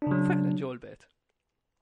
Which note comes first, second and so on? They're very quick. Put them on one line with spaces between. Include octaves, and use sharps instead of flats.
D4 C#3 F#3